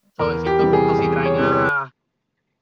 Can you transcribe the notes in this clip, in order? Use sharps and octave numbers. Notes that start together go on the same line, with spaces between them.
E2 A#4
G4
C3 E3 G3
G#4
E2
C#5
C3 E3 G3
C#5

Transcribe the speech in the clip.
So, en cierto punto, si traen a,